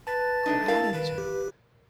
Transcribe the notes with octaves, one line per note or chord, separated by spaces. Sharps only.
B4 A5 A6
A3 D4 D#4
E4 A#4 F5
D#3 B4
G4